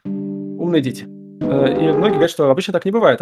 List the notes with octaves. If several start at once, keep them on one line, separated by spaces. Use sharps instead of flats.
D3 G3 D4
D#3 G#3 B3 D4 D#4
F4
G4
G#4
G4